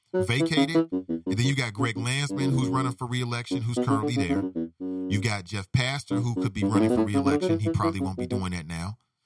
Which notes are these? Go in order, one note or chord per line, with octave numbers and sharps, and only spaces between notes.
F#3
E3
C#3
E3
F#2
E2
F#2
F#2
C#3
F#2
G2
F#2
E2
F#2
F#2
B2
C#3
D3
C#3
C#3
G2
F#2
E2
F#2
G2
F#2
G2
G2
A2
B2
A2
C#3
C#3
D3
F#3
E3
E3
E3
C#3
B2
B2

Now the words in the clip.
vacated. And then you got Greg Landsman, who's running for reelection, who's currently there. You've got Jeff Pastor, who could be running for reelection. He probably won't be doing that now.